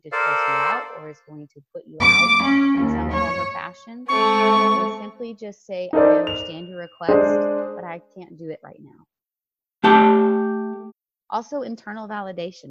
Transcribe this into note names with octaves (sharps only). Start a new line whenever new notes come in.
A4 A#4 C5 D5 F5
D6
C#4
D#2
C#5
G#3 A3 C4 C#6
D#4 A4 A#4 C5 D5
F7
G#3 D4 G#4 C5
A3 G4 A5